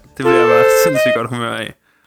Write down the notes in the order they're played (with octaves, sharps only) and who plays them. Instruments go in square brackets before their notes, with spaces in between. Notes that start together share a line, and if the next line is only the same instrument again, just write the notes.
[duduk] F4 [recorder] A4
[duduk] C5
[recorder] D#5